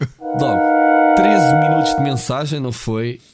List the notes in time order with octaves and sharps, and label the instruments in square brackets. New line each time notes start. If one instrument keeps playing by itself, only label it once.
[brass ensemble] D#4 A#4 B4 F5 F#5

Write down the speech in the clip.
Logo, 13 minutos de mensagem, não foi?